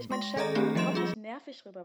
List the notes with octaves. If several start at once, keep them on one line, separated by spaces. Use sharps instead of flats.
G#3 C6 A#6
D#3 G#4 A4 D#5 A#5 A#6
A3 C4 D4 G4 G#4
F3 G3 D#5 C6 E7
F4 G#4